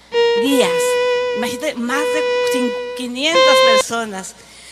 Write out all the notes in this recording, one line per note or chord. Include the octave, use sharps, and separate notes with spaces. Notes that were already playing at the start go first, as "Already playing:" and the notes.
A#4
B4
B4
C5